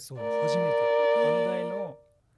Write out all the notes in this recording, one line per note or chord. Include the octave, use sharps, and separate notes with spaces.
A#4 D5